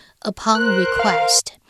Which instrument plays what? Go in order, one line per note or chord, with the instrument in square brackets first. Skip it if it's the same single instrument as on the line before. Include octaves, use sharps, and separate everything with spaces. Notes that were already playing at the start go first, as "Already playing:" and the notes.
[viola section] A#4 C5 [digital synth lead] F#6
[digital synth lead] F5